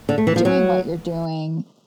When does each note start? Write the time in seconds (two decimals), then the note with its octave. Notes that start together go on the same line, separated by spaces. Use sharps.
0.09 D3
0.18 A3
0.27 E3
0.36 F3
0.45 F#3